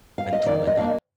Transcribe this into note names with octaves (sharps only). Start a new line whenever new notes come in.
F5
D#5
D#3 D5
D#5
A#3 D4 F5